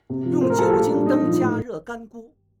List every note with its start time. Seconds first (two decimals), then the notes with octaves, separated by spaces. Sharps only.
0.10 C3
0.25 F3
0.41 A2 C5
0.50 A#4
0.58 F3 A4
0.66 G4
0.74 A#2 F4
0.90 G3 D4
1.06 A#2 D#4
1.22 F3
1.39 A2